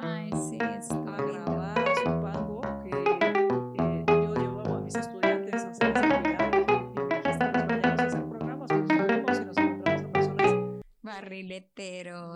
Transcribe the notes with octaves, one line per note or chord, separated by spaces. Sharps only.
E3
D#2
A#3
D#2
C#3
E2
A#3 B4
C#5
B4
E2
C#2
C#2
C#3
G#4
G#3 E4
G4
B2
E2
E2 G#4
B2
G#1
A#3
G3 E4
A#3
C#2 A#3
B3
D#4
C#2 C#4
D#4
C#2 E4
G4
B2 G#4
C#3
E4
E2 C#4
B3
E2 B3
A#3
E2 B3
B3
D#2
D#2
D#3 G4
D#4
G3
A#3
G2 B3
G2 D#4
G1 E4
G1 G4
G4
B1 G#4